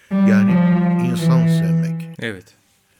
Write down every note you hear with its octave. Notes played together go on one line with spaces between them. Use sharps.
G3
F3
E3